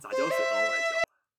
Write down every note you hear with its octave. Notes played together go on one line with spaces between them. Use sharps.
C5
E5